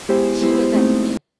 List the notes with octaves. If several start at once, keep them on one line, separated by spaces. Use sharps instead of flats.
G#3 B3 E4 G4 C5
G#3 B3 E4 G4 C5
A3 C4 D#4